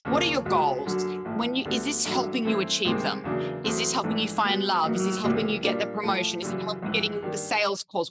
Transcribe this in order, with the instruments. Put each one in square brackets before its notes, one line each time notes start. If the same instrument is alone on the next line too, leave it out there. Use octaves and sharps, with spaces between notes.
[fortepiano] D#2 C#3 F3 A#3 C#4
C#2 B2 G#3
F#2 D3 F#3
A1 A2 F3
D2 D3 G3 B3
A1 G2 D3 F#3
G2 E3 A3 C4 E4
C2 C3 D#3 G#3 C4
E2 C#3 F#3 A#3 D4
E2 B2 F#3 A3 C4
A#1 G#2 E3 A3 D4
B2 G#3 B3
A1 A2 F#3 A#3 D#4
C#2 C3 E3 G3 A#3
A#2 G3 A#3 D4
A2 F3 A3
F#2 C#3 E3 G3
A#1 G#2 E3
G2 D#3 G3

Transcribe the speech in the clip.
what are your goals? When you, is this helping you achieve them? Is this helping you find love? Is this mm. helping you get the promotion? Is it helping getting the sales calls?